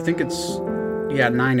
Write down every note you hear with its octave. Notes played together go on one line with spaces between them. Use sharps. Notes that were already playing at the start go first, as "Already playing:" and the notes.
Already playing: E3
F3
F3
G3
A3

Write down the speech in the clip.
think it's yeah nine